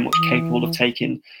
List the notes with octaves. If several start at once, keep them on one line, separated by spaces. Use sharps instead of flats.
E3 D#6